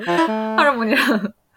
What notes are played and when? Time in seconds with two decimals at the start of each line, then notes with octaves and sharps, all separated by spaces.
0.07 F3
0.18 E4
0.28 A3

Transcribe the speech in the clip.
응. 할머니랑